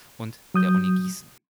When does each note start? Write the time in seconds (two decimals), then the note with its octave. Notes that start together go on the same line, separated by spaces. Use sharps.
0.54 F#3 D#6 G6